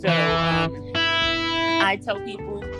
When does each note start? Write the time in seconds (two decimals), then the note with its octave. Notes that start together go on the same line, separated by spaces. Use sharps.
0.07 E3
0.96 E4